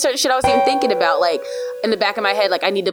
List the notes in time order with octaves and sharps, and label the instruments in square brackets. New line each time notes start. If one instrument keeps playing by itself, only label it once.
[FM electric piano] B4 C#5 [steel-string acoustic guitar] G5